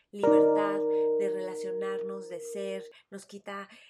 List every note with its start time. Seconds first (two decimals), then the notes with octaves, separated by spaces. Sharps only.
0.23 D#4 A#4 D5